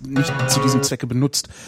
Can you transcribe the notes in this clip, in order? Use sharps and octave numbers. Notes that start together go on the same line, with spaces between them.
E3
C#3
C3
C#3